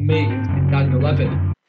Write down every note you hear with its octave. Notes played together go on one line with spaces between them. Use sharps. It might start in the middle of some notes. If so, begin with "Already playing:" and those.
Already playing: G#2
D4
C4
F#2 C#3 C#4
C#4
B3
C#4
C4
C4
F#2 D3 C#4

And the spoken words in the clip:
me has been Daniel Levy.